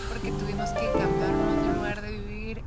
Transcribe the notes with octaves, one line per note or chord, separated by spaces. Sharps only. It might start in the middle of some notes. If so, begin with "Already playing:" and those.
Already playing: G4
D2 D3 G3
F5
D5
C5
D2 C3 E3 G3 A4
G4
E4
D4
E4
D4
E4
C3 G3 F4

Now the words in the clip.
Porque tuvimos que cambiarnos de lugar de vivir.